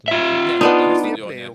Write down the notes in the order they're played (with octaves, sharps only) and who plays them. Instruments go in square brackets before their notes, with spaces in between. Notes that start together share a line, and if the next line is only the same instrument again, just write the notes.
[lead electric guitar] F4 E5
[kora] B3 D4 D#4